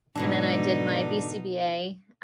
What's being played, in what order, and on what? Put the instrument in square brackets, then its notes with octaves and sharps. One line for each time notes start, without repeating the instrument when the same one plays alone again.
[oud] G#2 D3 E3 [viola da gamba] B2 D#4 [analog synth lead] D4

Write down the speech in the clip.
and then I did my BCBA